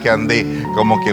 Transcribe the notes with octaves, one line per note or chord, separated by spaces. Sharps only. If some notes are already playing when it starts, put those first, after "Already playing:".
Already playing: D2
D3
D2
F#3 A#5
A#5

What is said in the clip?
que ande como que